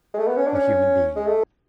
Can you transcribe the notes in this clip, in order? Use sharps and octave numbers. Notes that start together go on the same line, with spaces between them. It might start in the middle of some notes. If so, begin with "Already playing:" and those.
G#3
A3
B3
C#4
D4
C#4
G#3
A3